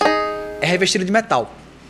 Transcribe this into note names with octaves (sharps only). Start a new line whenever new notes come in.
D#4 G#4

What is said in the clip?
é revestida de metal.